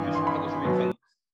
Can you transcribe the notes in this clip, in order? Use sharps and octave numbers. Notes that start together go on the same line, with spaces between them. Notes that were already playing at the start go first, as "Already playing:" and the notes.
Already playing: G#1 G2 E3 G#5
C6
B5
B2 F#3 B3